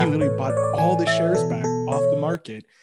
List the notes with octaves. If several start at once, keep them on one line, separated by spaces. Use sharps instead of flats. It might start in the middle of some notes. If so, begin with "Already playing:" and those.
Already playing: A2 E3 A4 B4
A2 C#5
A2 D5
C#5
D5
E3 G#5
E3 E5
B2 A4
B2 A4
B2 C#5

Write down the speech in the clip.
He literally bought all the shares back off the market